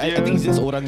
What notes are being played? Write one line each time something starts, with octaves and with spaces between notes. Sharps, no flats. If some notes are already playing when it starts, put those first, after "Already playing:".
C3 F3 A3 C4
C3 F3 F4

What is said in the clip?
I, I dia. think it's just orang